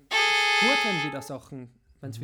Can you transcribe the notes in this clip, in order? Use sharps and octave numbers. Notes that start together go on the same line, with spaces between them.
G#4 A4